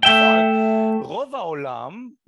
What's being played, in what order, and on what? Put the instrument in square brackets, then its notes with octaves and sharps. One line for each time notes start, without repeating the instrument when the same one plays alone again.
[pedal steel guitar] A3 E5 G5